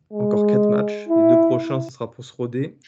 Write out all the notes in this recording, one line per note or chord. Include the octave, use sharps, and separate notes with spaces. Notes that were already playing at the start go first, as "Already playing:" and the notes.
G#3
E4